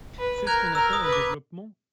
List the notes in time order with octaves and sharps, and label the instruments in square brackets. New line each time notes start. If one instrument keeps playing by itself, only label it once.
[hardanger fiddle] B4
[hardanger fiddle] A#4 [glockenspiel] F#6 G#6
[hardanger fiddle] A#4 [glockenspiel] E6
[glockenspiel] D#6
[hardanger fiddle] B4
[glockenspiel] D6